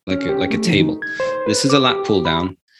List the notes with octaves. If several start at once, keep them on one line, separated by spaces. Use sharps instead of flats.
C#4
G4
A3
D#4
G#6
C5
B4
D6
G4
B5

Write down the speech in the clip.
Like a, like a mm-hmm. table. This is a lat pull down.